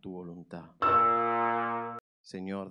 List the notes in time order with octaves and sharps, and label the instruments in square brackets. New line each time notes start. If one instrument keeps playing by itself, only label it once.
[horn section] A#2 [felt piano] E6